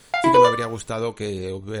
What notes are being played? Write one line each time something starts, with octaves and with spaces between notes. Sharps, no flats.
F5
E4
B4
D5